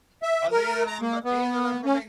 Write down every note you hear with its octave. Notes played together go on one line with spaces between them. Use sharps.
E5
A#4
A#5
A#3
B3
C#4